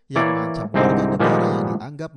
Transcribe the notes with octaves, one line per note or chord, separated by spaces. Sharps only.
E3 A#3 E4 C#5 D5
C2 G#2 D3 C4 D#4
A#2 D#3 F3 G3 G#3 B3